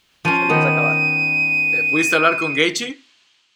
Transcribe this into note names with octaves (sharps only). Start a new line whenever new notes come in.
F3 C#4 D#7
D#3 B3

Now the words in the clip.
salimos a acabar. Eh, ¿Pudiste hablar con Gaethje?